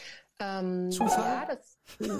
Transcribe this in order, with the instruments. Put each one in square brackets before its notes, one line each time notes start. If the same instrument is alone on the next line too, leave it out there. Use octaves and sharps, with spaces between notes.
[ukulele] G#5
A4
F#5